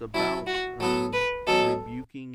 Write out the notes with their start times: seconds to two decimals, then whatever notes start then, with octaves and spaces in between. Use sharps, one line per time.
0.14 F#3 C#4 E4 A4
0.47 F#4
0.80 F#3 B3 F#4 A4
1.13 B4
1.47 B2 F#3 C#4 A4